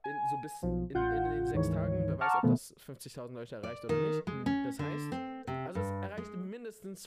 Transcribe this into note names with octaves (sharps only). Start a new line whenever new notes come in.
G#5
B1 F3
A1 F4 F#5 G6
D2 G#2 D#3 E3 C#5
F#5 A5 A#5 C#6 D6 F6
B2 D#3 F3 A3 B3
D5
D#3
G#3
C#4
D3
C4
C3
G2
G#3